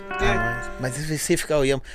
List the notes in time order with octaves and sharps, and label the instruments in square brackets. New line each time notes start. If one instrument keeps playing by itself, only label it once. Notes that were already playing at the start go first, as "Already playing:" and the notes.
Already playing: [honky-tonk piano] G3
[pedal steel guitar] F#4
F4